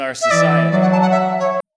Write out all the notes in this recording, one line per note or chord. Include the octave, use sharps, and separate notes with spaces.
E5
E3 D5
F#3 D5
F#5
A5
F#5
E5
C#5